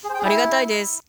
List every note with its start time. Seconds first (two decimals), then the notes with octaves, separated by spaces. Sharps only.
0.04 G#4
0.09 C5
0.14 G5
0.19 G#4
0.24 E4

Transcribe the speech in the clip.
ありがたいです。